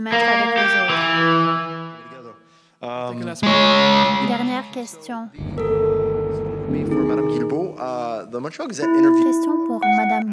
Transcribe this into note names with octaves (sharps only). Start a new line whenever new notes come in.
A#3
G4
E3
G#3 C#5
G1 D#2
A4 A#4
D1
D#3 G#4
E4
F#5